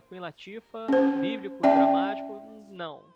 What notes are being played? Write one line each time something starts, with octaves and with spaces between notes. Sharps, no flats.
C#4 C5
C#4 D5 E5 G5